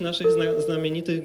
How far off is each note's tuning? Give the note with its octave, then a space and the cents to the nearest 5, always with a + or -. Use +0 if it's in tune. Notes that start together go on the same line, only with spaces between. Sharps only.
A4 +45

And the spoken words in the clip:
naszych zna- znamienitych